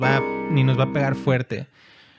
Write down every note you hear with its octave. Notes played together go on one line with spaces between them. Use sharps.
C2 G3 G#3 D4 A#4 A#5 C#7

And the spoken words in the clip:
va, ni nos va a pegar fuerte.